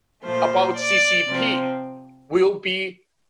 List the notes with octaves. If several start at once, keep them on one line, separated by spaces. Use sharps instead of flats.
A#2 F3 A3 C5
D5
C3 F3 C4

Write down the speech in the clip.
about CCP will be